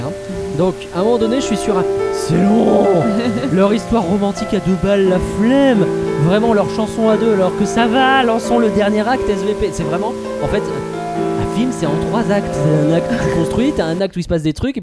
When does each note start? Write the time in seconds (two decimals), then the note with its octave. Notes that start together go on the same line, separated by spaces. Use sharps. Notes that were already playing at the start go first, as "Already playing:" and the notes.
Already playing: A#2 G3 D4
0.30 A#2 G3
0.97 A#2 G3 D4
1.20 E4
1.38 G4
1.43 F4
1.65 A#2 G3 G4
1.82 G4
1.99 A4
2.16 G4
2.33 A#2 F3 F4
2.50 G4
2.67 D5
2.84 E5
3.01 A#2 F3 E5
3.69 A#2 F3
4.37 A#2 F3 E5
5.05 A2 E3 G3
5.73 A2 E3 G3 G4
6.07 A4
6.40 A2 E3 G3
7.03 A4
7.08 A2 E3 G3 A#4
7.25 A4
7.42 G4
7.59 F4
7.76 A2 G3 A4
7.99 A#4
8.21 C5
8.44 A2 G3 D5
9.12 A2 G3
9.80 A2 G3 C5
10.25 C5
10.40 A4
10.48 A2 E3 G3 A#4
10.70 A4
10.93 F4
11.15 A2 E3 G3 E4
11.83 A2 E3 G3
12.35 A#3
12.43 C4
12.51 A2 E3 G3 D4
12.74 C4
12.97 A#3
13.19 A2 E3 G3 C4